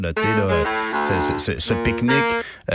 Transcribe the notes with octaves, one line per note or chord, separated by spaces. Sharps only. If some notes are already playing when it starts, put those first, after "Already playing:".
A3
G#3
A2
D2
A#2
A#3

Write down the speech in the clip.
Tu sais, là, ce, ce, pique-nique,